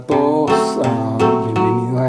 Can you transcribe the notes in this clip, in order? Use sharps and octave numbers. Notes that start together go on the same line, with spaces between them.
C3
F#3 A3 C4
C3
F#3 A3 C4
F#3